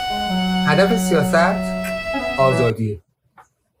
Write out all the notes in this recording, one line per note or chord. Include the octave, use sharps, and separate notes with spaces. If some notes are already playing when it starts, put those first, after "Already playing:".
Already playing: F#5
G#3
F#3
E5
C#4
B3
F#3
E3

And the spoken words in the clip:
هدف سیاست آزادی